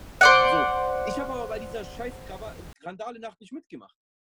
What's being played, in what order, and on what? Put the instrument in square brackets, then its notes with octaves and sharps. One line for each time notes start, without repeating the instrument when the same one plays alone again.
[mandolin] C5 D5 F#5